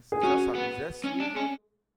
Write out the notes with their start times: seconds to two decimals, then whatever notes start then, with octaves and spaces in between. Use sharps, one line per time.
0.12 G#4
0.23 C#4 F#4
0.55 B3
1.04 C#4
1.20 D4
1.36 C#4